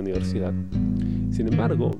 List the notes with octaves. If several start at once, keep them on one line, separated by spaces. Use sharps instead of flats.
F#2
A1 A2 G3 B3
G#2 D#3 E3 A#3